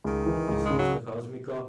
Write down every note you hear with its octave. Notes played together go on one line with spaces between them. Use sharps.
C#2 D#3
E3
C#2
G#3
C#3
F#3